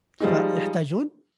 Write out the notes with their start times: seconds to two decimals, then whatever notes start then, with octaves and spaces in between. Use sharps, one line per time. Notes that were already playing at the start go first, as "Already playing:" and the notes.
0.20 F3 G3 G#3 D#4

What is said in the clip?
صح. فيحتاجون